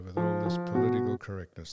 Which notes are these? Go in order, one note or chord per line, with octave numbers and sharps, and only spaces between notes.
F3
F3
B2 F#4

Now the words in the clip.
with all this political correctness.